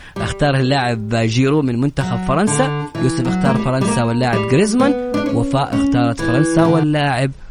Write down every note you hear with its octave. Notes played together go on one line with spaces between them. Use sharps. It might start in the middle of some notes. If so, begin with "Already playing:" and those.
G3
F#3
D3
E3
F#3
A#3
G3
G3
A#3
G3
B3
D4
C#4
C#4
E3
E3
D3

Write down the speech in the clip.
اختار اللاعب جيرو من منتخب فرنسا. يوسف اختار فرنسا واللاعب جريزمان. وفاء اختارت فرنسا واللاعب